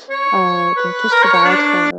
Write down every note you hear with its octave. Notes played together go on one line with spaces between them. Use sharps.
C#5
B4
A#4
C#5
C#5
D4